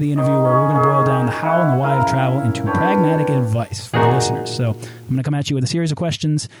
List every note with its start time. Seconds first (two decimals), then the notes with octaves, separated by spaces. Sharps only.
0.16 D#3 D#5
0.45 C#4 G#4
0.72 D#3 C#4 G#4
1.06 A#4 G5
1.44 E4 F#5 B5 D6
1.82 C#3 E4 A#4 F5
2.66 D4 B4 C#5 G5
3.94 A#2 D#4 F#4 G#4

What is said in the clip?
the interview where we're going to boil down the how and the why of travel into pragmatic advice for the listeners. So I'm going to come at you with a series of questions.